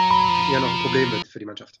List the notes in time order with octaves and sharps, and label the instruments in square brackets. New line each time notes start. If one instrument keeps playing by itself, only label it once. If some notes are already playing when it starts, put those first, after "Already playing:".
Already playing: [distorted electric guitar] F#3 [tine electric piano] A#5
[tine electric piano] B5
[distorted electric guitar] F3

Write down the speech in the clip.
eher noch ein Problem wird für die Mannschaft?